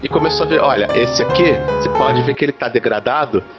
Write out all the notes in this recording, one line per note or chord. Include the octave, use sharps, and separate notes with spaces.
D2 G#4
A4
G#4
D2 C5
C3 D5
B4
D2 C5
G#3 B4
A4
B2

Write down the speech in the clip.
e começou a ver: olha, esse aqui, você pode ver que ele está degradado,